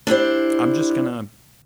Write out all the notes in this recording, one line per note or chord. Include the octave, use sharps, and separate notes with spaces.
D4 E4 G4 C5